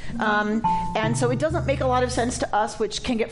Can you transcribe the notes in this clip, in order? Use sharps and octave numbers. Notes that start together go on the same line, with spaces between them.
A#3
F3 F#3 A5 C6
B2 D3 E4
D#2 C3 G#3